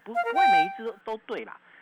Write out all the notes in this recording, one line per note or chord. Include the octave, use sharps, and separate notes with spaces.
F5
A#4
G5